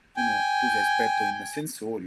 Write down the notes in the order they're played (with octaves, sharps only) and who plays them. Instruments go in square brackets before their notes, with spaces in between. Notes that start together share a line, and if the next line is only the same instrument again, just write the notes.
[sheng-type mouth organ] G5 G#5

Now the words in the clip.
Uno, tu sei esperto in sensori,